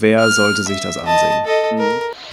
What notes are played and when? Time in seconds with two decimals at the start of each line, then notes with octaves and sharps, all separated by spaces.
0.19 F6
0.68 E5
1.06 D#5 A5
1.45 A4 D#5
1.78 A#4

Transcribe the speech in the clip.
Wer sollte sich das ansehen? Mhm.